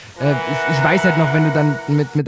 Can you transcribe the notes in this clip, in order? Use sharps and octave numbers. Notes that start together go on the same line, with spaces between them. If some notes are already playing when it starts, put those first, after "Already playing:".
E3 A#4 F#5